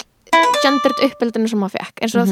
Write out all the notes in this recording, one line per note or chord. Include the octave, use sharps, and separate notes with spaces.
E4
B4
D5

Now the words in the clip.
eh, gendered uppeldinu sem maður fekk eins og Mhm.